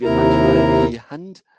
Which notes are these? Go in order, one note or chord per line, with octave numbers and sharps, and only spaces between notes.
D#2 C3 E4 A#4 A#5